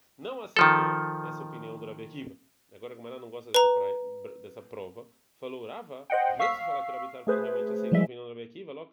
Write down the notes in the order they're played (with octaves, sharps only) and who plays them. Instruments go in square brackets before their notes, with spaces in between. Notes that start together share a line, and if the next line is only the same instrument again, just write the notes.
[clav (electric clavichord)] D#3 F3 A4
[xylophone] B4 A#5
[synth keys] C5 D#5 F#5 G5
F5 C#6 E6 B6 C7
A3 G#4 B4 C5
E3 F3 G3 G#3 E5